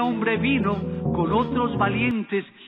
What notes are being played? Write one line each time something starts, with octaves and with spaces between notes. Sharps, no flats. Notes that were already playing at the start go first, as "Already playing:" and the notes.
Already playing: E3
A3
E2
F#3
B3
D#2
A#3
C#4
B2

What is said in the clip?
hombre vino con otros valientes